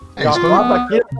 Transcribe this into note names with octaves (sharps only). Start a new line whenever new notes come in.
F4
B3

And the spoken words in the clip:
É isso quando bota aqui,